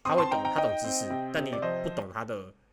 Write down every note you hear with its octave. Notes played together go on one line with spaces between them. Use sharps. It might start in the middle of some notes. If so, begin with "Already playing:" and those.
C4 C6 D#6
A5 C6
D#4 G5 A#5
G5 A#5
D#4 D#5 G5
C4
C3
C3
D5
F3 C5 D#5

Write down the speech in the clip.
他会懂，他懂知识，但你不懂他的